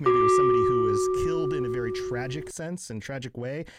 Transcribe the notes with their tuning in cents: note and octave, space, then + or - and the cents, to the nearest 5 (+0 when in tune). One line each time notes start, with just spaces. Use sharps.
F#4 +0 D6 +5